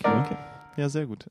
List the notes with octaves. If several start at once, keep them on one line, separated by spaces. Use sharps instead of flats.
D3 A#4 D5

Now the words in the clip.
Okay, ne? okay. Ja, sehr gut.